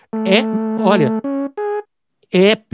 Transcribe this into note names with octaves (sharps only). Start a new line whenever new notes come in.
A3
A3
C#4
G#4